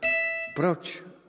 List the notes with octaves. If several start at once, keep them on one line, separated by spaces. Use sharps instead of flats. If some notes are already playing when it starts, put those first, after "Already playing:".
E5